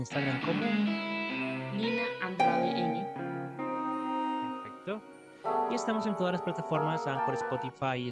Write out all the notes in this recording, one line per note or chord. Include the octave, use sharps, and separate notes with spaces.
E2 C#4
A2 D3
G#3
E4
C3
A#4 B4
C#3 A#3 C#4 G5
C#3 F3
C4 D#4
G3 A3 B3 G#4
B5
A#3 G#4 A#4 E6
A#3 G5 A5
B4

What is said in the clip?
Instagram como Lina Andrade M. Perfecto. Y estamos en todas las plataformas, Anchor, Spotify,